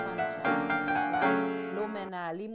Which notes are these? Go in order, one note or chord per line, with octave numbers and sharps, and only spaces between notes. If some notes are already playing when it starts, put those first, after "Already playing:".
Already playing: A#2 F3 A3 F5 G5
E5 F#5
D3 F#3 A#3 C#4 F5 G5
F5 G5
G5
F#5 G#5
F#5
C#3 F#3 A3 C#4 F5 G5